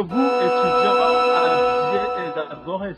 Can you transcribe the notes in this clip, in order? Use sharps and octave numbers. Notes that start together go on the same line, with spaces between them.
B3 E6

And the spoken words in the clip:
vous, étudiants, aviez élaboré,